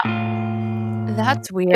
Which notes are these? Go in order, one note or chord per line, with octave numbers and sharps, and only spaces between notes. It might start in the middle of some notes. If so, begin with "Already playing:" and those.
A2 F4